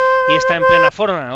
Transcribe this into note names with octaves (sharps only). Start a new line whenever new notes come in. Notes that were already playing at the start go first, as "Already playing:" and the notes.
Already playing: C5
C5